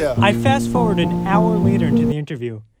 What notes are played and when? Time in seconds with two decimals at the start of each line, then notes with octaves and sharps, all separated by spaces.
0.17 A#2
0.46 A#2
0.75 F3
1.04 F3
1.33 F3
1.63 A#2
1.92 A#3